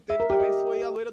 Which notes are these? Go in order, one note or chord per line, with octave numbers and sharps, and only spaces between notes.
E5
A#4
G4
D#5